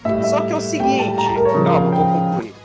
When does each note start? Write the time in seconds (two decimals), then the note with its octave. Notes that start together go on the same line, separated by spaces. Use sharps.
0.05 A2 G3 E5
0.24 E5
0.80 A2 G5
0.83 G3
0.99 A5
1.18 A#5
1.26 A5
1.36 A#4
1.45 C#5
1.54 C#3 F3
1.74 F5
1.92 G5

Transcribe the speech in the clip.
Só que é o seguinte, calma, eu vou concluir.